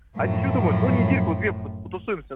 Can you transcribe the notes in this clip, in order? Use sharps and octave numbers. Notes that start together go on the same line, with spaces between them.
F#2 A2 F3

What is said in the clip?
Они что думают, ну, недельку-две потусуемся